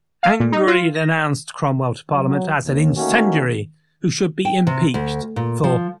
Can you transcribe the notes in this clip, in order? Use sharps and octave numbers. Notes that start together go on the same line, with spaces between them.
F5
A#2
D#4
F4
A#6
F#3
D#2
A3 A#3 C#4 D#4 F#4
G5
C3
D2
A#2
F3